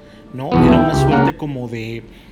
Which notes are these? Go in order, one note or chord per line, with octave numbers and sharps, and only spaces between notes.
B1 E2 B3
E4 G5
C#2 G4
C#3 A#3 C#4 A#4 F#5